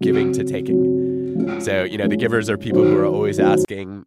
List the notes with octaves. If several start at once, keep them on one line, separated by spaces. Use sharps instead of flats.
C#3 F#3 C4 F#4
C#3 F#3 C4 F#4
F3 G#3 C#4
F3 G#3 C#4
D#3 F#3 C#4 F#4 C5
D#3 F#3 C#4 F#4 C5